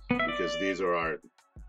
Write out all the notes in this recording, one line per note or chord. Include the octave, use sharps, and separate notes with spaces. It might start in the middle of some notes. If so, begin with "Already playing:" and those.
B3
E5
D5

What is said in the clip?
Because these are our